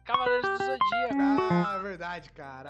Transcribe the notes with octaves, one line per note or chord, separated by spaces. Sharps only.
C#6
B4
G4
G4
C6
F5
C#4
F#4
F3
E6